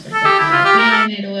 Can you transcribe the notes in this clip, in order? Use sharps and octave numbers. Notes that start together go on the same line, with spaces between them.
A4
G4
E4
F4
G4
A#4
A4